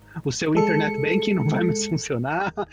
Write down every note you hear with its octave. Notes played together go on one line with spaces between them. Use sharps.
G#3 A4 C#7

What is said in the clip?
O seu internet banking não vai mais funcionar,